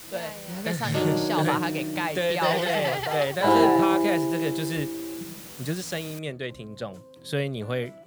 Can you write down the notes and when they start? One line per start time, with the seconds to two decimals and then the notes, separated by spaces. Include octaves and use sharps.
0.94 D#3 F#3 D4 D#4
3.43 E4 G4 C5 E5 G#5 B5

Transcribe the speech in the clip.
对对，你还可以上音效 把它给盖掉，对对对， 但是 podcast 这个就是 你就是声音面对听众，所以你会